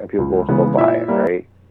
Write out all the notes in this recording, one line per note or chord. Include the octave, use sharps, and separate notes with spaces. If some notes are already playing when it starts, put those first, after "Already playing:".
C#2
C#3 E3 G#3 B3
A#2 E4 E5
G3 A#3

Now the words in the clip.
and people will still buy it, right?